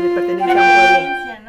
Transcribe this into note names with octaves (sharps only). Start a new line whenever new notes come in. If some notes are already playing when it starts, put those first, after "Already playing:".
Already playing: F4
F4 G5
F#5
G5